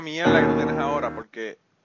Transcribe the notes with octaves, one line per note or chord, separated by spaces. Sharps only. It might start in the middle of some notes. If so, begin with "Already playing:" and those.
D#2 B2 A#3 C#4 A#4 F#6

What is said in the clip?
mierda que tú tienes ahora, porque,